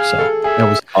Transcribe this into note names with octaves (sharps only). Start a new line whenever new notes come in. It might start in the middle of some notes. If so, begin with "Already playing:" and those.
Already playing: G#4 F5
A4
G#4 E5